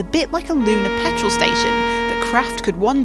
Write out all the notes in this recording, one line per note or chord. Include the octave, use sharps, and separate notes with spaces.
A#3 A#4